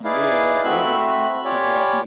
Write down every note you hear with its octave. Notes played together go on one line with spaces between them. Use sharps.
D#4 E4 G#4 B4 D5 F5
A3 C4 F#4 E5 B5 F#6
F4 G4 C#5 D5 G#5 B5